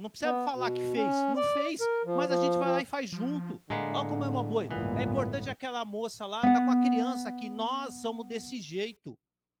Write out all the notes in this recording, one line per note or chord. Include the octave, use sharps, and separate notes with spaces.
B3
B2
C#4
D5
A#4
F3
F3
F3
F3
A2 D3 G#3 A#3 B3
G1 C#2 A#2 E3 B3
B3 F#5